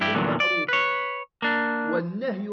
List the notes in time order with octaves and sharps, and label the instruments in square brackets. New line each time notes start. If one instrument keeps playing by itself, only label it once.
[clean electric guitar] G2 E4 G4
E2 A#2 D3 D#3 F#3
D5
B4 C#5
A#3 D4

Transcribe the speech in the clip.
بالمعروف والنهي